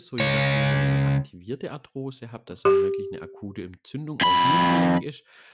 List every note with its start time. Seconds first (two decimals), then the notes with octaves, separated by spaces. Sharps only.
0.20 C#2 C#5
2.65 G4
4.21 F2 B5